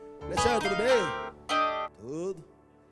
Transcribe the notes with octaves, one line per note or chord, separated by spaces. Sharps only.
B4 C#5 D#5 G#5
D#4 F5
A3 C4 G4 A#4
A3 D4 G4 D#5